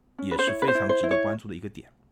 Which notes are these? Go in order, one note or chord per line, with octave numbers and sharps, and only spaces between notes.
C#4
B4
C5
E4 C#5
B4
C5
E4
C5
E4
C#5